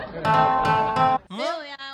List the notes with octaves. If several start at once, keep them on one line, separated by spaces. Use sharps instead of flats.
A3
C4
A3
C4